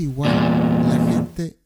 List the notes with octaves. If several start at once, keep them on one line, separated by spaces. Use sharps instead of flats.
E2 A#2